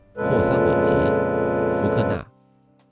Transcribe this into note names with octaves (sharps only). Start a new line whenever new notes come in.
F2 A#2 C#3 G#3 A4 B4